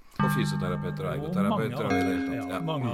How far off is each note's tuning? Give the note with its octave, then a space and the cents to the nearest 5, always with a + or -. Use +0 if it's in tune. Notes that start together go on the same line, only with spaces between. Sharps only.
D3 +35 G3 +30
C#4 -45 G#4 +0 F5 +30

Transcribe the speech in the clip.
Og fysioterapeuter og ergoterapeuter. Og, og i det hele tatt. Ja, ja. mange mm.